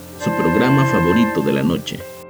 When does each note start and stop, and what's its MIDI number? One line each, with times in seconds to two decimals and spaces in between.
0.21 1.66 62
0.21 1.66 64
0.21 1.66 72
0.21 1.66 81